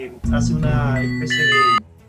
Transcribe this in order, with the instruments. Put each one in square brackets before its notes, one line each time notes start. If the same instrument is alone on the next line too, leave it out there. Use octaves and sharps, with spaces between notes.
[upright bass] A#2 E3
B2 D#3
[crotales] B6
A6 B6 F#7
D#6 C7